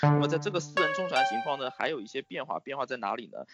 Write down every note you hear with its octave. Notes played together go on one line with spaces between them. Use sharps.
D3
C#5
G5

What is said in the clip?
那么在这个四人冲传情况呢，还有一些变化，变化在哪里呢？